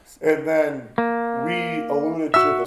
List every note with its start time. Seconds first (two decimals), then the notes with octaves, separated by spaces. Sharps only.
0.98 A#3
2.34 F#4 E5 E6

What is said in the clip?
And then we alluded to the